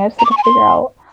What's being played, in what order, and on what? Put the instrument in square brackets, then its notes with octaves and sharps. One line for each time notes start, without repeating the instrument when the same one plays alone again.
[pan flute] A#5
D6
C#6
G#5
C6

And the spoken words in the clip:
I just had to figure out.